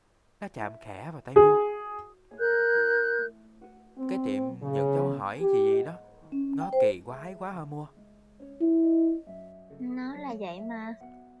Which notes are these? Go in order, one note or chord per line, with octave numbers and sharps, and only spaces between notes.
G#4
A#4 F#6 G6
C4
C#3
G4
C#4
G5
C5
E4